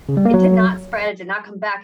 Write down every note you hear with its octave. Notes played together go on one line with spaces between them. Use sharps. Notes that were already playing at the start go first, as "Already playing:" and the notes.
C#3
G3
A#3
F#3